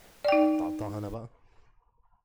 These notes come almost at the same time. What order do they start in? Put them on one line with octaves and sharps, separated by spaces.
D5 G5 D#4